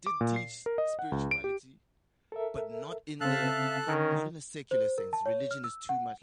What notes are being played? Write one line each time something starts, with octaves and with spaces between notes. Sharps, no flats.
D6
A#2
C7
A#4
D#5
F#5
C#2
D7
G4
A4 A#4 E5
C#3 C4 A4 E5 F5 A5 F#6
D3 D#3 C#4 A#4
C5
A#4
A5
C#5
F6
E6
F#5